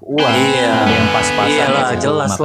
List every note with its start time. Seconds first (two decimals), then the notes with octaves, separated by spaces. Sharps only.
0.19 C4 B4 G5 G#5
0.87 D3 B3
1.74 G#3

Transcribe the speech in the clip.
uang. Iya Ada yang pas-pasan. Iyalah tes jelas makanya.